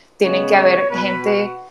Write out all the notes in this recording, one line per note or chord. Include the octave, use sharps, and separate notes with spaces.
C#3 G#3 B3 C#5
C#5
B2 B3 B4
F#4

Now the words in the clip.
tienen que haber gente